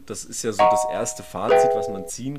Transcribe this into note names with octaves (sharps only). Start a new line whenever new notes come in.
D#5 F#5 A#5 C#6
G#4 B4 E5 G5